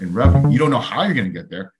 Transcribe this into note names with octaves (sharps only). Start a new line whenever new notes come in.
F2
C#3
D3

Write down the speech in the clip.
in revenue. You don't know how you're going to get there.